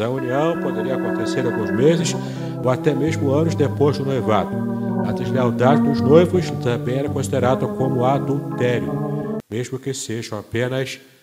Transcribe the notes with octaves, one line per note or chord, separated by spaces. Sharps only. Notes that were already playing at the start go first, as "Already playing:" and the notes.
E4
F#3
E4
F#3
G3
C3
E3
E3
G#2
G3
G3
G3
A#2
F#3
A#2
A#3
G2
D3
D3
G2
G#3
E3
C#3
G#3
D3
A3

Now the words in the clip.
A união poderia acontecer alguns meses ou até mesmo anos depois do noivado. A deslealdade dos noivos também era considerada como adultério mesmo que sejam apenas